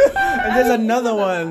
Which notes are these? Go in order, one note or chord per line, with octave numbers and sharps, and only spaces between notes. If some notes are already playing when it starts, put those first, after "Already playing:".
G5
F#5